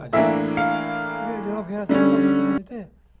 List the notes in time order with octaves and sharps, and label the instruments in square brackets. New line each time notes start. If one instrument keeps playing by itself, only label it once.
[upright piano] A2 E3 A#3 D4 E5
F5
D3 G3 C#4